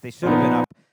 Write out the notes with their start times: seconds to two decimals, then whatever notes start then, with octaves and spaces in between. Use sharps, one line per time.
0.23 A#2 F3 B3 D#4